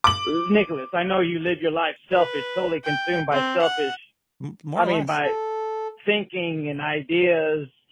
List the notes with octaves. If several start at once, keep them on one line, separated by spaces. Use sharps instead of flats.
D6 F#7
B4
G5
C4
F#5
A4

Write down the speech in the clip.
Nicholas, I know you live your life selfish, totally consumed by selfish, More I mean, less. by thinking and ideas.